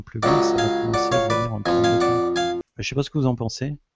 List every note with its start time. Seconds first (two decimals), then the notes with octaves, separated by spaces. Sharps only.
0.23 C#2 C#3 F#3 D5 F#5
0.58 F5 G#5
0.94 D5 F#5
1.12 C#5 F5
1.30 B4 D5
1.66 F2 F3 G#5
1.84 F5 G#5
2.00 D5 F#5
2.36 F5 G#5